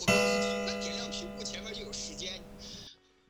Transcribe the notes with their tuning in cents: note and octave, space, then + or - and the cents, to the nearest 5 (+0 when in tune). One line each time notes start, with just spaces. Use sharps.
G#3 -45 B4 +0 E5 +40